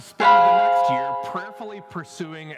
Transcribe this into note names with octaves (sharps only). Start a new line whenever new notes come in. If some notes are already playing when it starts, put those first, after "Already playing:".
G#4 C5 F5 B5